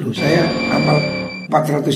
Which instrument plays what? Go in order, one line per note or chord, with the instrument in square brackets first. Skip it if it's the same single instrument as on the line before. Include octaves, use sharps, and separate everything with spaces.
[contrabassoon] F#1 [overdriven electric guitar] F#3 C4 [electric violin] D7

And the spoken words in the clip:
lu. Saya amal 400